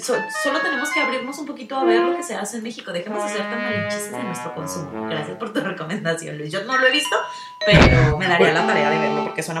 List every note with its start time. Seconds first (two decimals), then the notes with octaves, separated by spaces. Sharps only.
0.13 A5
0.35 D#5
0.50 C#5
0.77 F#5
0.91 C6
1.78 F4
3.10 G#3
4.12 B2
4.56 F#2
4.91 A2
6.72 A#6
6.91 F7
7.05 B5
7.61 D#5
7.84 F#5
8.56 A3 G4 A4